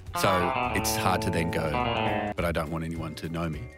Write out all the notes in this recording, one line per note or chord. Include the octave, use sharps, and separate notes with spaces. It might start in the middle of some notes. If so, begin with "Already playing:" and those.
F3
E3
C3
B2
A2
B2
A#2
A2
G#2